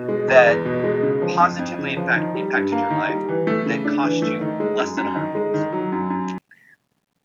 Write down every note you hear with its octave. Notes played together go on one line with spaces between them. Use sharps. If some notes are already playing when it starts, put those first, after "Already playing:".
Already playing: B2
G#3
E2
E2
B2
G#3
C#3
F3
F2
F2
C#3
F3
D#3
G3
G2
A#3
D#3
G3
E3
A3
C#3
D4
E3
A3
D#3
G#3
F#2
F#2
D#3
G#3
D#3
F#3
F#2
F#2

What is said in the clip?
that positively in fact impacted your life that cost you less than a hundred bucks?